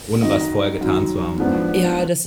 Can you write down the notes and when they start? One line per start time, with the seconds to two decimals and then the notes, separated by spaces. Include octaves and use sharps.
0.22 F#2 D#3 F#3 D#5
0.81 F#2 D#3 F#3
1.38 G#2 F3 B3 D4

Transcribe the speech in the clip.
ohne was vorher getan zu haben. Ja. Ja, das